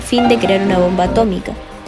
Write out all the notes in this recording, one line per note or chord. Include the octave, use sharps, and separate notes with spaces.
F5
A#2 A#3 G5
F5
C3 F3 A#3
C3 G3 A#3